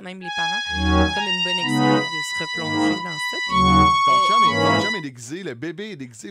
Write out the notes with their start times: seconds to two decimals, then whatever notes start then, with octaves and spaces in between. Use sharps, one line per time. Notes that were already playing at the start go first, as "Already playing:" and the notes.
0.22 G#5
0.69 D#2 D#3 F#3 C#4
1.15 A#5
1.62 C#3 G#3 B3 D#4 B5
2.55 G#2 D#3 A#3
3.02 B5
3.48 D#2 C#3 F#3 C#6
4.43 G#2 E3 A#3 C#4 B5